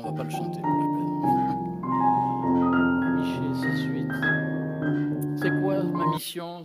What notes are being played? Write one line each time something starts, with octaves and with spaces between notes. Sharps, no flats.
D#2 G5
F3 G5
D3 A#5
F3
C2 G#5
F3
C3 C6
A#5
G#5
A#5
C3
F2 A#5
D#6
F2 F6
F2 G#6
C3
D#2 A#6
D#2
G6
D#2 G#6
D#3
D2 G6
D2
D2 G#6
F3
C6
D#3 A#5